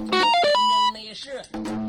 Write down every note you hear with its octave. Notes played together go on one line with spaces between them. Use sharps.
F#4
A#5
F5
D5
B5